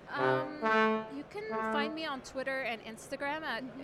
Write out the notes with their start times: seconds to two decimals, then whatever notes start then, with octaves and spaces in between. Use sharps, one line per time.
0.18 C3
0.62 A3
1.50 A3